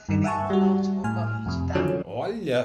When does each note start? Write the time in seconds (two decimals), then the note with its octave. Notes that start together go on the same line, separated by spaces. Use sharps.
0.09 G2 D#3
0.24 E5 F#5 G#5 A5 C#6
0.50 G3 F#4
1.04 A2 G#5 F6
1.46 F2 C3
1.75 D3 D#3 F3 F#3 C#4 D4